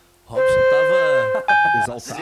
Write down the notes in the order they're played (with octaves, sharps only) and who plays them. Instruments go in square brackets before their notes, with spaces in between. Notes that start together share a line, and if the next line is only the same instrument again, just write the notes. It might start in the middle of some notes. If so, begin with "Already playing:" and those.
[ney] C5
[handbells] G#5 G6